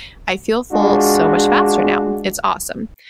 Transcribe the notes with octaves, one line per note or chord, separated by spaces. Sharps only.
G#3 D4 F4 F#4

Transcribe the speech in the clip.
I feel full so much faster now. It's awesome.